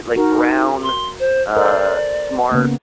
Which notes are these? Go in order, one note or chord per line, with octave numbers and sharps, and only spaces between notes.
D#4 F#4 A#4
C6
C5
A4 A#4 C5 D5
C#3 A#3 B3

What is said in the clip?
like Brown, uh, Smart,